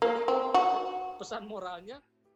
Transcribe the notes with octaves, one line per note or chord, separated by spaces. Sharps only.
A#3
C4
F#4